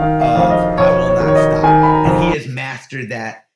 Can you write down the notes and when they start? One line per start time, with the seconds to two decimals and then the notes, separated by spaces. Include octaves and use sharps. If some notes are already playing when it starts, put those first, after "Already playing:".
Already playing: D#3 F5
0.21 F5
0.35 F2 F5
0.50 D#5
0.78 F2 C#5
1.07 C#5
1.20 D#3
1.28 C#5
1.35 D#5
1.63 D#3 G#5
1.83 B5
1.92 A#5
2.05 F2